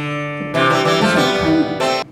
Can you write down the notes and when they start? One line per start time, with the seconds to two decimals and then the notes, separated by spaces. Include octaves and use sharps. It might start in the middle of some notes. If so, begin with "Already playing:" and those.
Already playing: D3
0.54 C3 E3
0.70 E3 G3
0.85 E3 G3
1.01 F3 A3
1.16 G3 B3
1.80 A3 C4